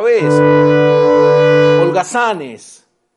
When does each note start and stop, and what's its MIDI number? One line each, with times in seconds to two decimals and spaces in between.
0.21 2.02 50
0.21 2.02 71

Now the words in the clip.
vez. Holgazanes.